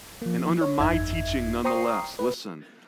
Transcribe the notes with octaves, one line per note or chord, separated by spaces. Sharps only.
F3 A#3
C#5
G1 F2 D#4 E5 G#6
C5 G5 A#5 C#6 D#6 C7
B4